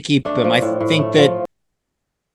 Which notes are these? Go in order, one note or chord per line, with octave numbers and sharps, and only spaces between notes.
A3 D4
F3
A2
A2
A3
F3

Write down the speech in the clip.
keep him. I think that